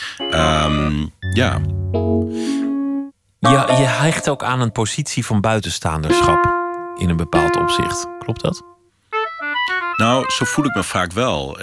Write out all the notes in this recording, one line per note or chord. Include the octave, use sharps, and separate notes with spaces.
C#4 F4 G#4 F#7
F#3 C5
D5 D#5
F#3
F#2 A6
D2
A#3 E4 G#4
C#4
D4 C#5 F5 C#6 D6
C5 D#5 E5 A5
F4
F4
A4
E5
D4
B5
F#4
F4
E6
D#5
C5
B4
D5
F5